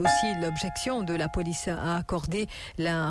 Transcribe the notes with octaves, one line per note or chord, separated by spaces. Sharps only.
F5 G#5 A6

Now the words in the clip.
aussi l'objection de la police à accorder la